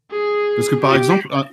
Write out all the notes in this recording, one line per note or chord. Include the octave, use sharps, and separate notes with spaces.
G#4
G4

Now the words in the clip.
Parce que par exemple,